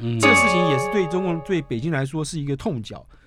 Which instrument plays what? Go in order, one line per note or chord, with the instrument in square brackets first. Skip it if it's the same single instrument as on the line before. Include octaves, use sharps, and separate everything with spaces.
[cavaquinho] G#4 C#5 D5 D#6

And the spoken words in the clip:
这个事情也是对中共对北京来说是一个痛脚，